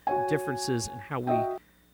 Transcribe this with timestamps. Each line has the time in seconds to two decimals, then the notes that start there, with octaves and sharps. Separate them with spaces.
0.07 F#4 C#5 G#5
1.27 F#4 D#5 E5 G5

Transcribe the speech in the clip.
differences in how we